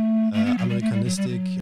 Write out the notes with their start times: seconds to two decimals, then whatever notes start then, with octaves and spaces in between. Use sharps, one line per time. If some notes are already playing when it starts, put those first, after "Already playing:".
Already playing: A3
0.34 A3
0.45 B3
0.58 F#3
0.69 G3
0.81 A3
0.92 G3
1.05 F#3
1.17 G3
1.28 F#3